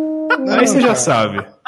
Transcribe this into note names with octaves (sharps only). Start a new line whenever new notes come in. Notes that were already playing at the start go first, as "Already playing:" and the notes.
Already playing: D#4
C4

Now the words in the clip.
não, aí você cara. já sabe.